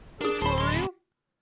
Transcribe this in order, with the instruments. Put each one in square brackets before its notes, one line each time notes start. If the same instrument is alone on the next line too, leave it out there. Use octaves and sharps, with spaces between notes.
[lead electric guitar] D4 [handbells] G#4 A#4
[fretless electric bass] D1 [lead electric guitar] C5 [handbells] A5 B5
[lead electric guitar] D#5 C6
A#2 C#3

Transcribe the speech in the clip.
For real?